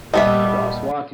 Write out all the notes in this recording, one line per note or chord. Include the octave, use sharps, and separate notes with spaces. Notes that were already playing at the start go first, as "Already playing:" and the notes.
A#2 G3 A3 B3 G4 D#5 E5